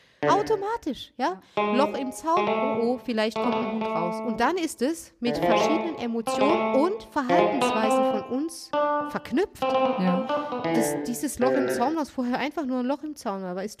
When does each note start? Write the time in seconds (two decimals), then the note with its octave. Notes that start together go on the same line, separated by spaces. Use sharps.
0.23 D3
1.57 G#3
2.37 G#3
2.47 A3
3.36 A3
3.44 B3
3.52 A3
3.81 A3
5.27 D3
5.35 E3
5.42 F3
5.52 G#3
5.60 A3
6.27 C4
6.41 G#3
6.49 A3
7.29 F3
7.39 G#3
7.62 B3
7.84 C4
8.73 D4
9.62 C4
9.74 C4
9.85 B3
10.07 C4
10.29 D4
10.52 B3
10.64 E3
10.75 D3
11.42 C3
11.54 B2
11.68 C3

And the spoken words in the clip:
Automatisch, ja? ja? Loch im Zaun, oh oh, vielleicht kommt ein Hund raus. Und dann ist es mit verschiedenen Emotionen und Verhaltensweisen von uns verknüpft. Ja. Das, dieses Loch im Zaun, was vorher einfach nur ein Loch im Zaun war, ist